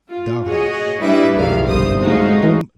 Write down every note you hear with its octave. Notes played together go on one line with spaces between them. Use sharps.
F4
F#4 G#4 C#5 D#5
G3 D4 E4 B4 E5
B1 F2 G#2 D#3 G3 F5
G1 C2 C5 D#6
G#3 A3 D#4 F4 F#4 C#5